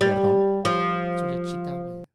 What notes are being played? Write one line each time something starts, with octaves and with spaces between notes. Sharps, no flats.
G3
F3